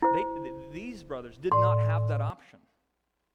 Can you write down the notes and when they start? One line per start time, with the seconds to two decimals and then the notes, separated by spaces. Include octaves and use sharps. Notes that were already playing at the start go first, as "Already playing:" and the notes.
0.02 E4 C5
1.52 A2 D5 C6